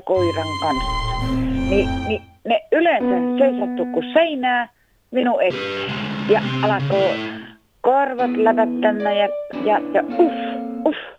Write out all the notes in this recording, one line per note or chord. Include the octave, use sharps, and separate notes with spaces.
G2 C6
D1 A1 A#2 G5
C4
F2 A2 G5
B3
G4 B4
D2 G#3
C3 C4
C#3
A3 E4
B3 E4 G#4 B4
D5
C#4 D4 E4 B4 C#5 G#5
A#3 C4 A4 C#5 F5